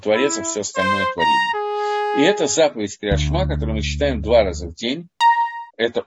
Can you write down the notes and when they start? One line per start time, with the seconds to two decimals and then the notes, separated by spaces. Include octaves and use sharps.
0.13 E4
0.76 C5
1.19 A#5
1.53 G#4
3.11 D2
5.21 A#5